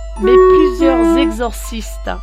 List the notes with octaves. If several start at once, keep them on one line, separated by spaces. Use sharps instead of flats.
F#4
E4